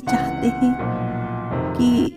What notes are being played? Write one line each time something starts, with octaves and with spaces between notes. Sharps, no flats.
C#2 C3 E3 F#5
B1 A#2 F3
F1 F2 C3 D#3